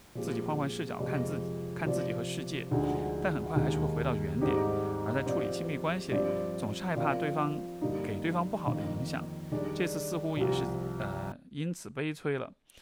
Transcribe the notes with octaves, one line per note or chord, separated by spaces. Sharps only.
A#2 F3 G#3 C4 G4
F2 C3 F3 G#3
C3 F3 C4 G4 D5
D2 D3 F3 G#3 D#4
D#2 D#3 G#3
G#2 G3 C4 D#4 G4
F3 C4 G4 D5
G2 F3 C4 G4 D5
F3 C4 F4 A#4 D5
G2 D3 G3 A#3 D#4
F2 D#3 A#3
D#3 G3 D4 G#4 D5
C2 C3 F3